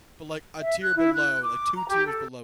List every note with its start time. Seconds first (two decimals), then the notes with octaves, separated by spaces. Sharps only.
0.62 E5
0.81 F#6
0.97 E4
1.14 F#6
1.42 D6
1.74 A#5
1.88 G4
2.07 A4